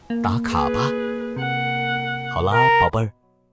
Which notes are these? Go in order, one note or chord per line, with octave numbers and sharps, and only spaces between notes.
A#3
G#4 B4
C3 A#3 F#5
A#4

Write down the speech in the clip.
打卡吧。好啦，宝贝儿，